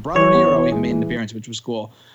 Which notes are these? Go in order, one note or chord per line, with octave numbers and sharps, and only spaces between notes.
E3 C#5
B3
E3
G#3
E3